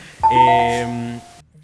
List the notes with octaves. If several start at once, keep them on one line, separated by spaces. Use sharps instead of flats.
A5
E4
F5
F#5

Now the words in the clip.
Eh,